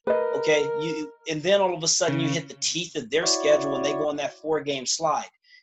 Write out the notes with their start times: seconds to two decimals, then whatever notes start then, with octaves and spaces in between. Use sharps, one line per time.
0.07 A#4 B4 D#5
2.08 C#3
3.23 E4 F#4 C#5 D5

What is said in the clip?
Okay, you and then all of a sudden you hit the teeth of their schedule and they go on that four game slide